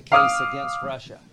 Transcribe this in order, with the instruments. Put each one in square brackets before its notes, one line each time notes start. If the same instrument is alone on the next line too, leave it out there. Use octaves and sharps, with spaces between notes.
[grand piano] F5 D6 D#6 F6